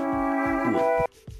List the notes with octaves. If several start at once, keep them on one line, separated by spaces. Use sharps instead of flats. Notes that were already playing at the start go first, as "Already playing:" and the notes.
Already playing: C#4 E4 G4
B4 E5 G5